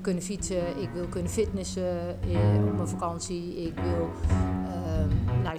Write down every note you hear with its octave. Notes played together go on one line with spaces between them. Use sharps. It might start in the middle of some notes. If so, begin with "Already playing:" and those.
Already playing: F#3
E3
C#3
A#2
F#2
E2
F#2
F#2
G#2
F#2
E2
F#2
E2
E2
F#2
F#2
A#2
B2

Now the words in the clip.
kunnen fietsen. Ik wil kunnen fitnessen op mijn vakantie. Ik wil um, nou,